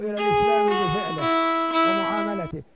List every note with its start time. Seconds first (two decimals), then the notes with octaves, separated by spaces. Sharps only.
0.17 G#4
0.69 F#4
1.20 E4
1.72 E4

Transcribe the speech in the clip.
إلى الإسلام بفعله ومعاملته.